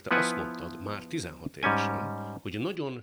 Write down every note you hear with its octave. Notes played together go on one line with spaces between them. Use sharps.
F3 B3 E4 B4 F#5 G#5
G#2 G3 C#4 G#5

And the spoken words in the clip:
te azt mondtad már 16 évesen, hogy nagyon